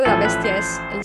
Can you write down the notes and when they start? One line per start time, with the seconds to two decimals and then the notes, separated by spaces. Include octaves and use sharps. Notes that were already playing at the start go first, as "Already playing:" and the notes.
0.05 A1 A2 F3 A4
0.25 B4
0.44 C5